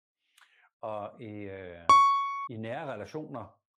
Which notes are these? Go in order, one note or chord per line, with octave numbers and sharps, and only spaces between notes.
C#6